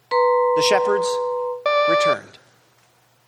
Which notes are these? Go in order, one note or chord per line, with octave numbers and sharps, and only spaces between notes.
B4 A#5 C6
D5